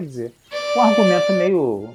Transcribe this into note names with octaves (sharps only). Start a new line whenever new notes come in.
D5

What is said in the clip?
dizer, um argumento meio,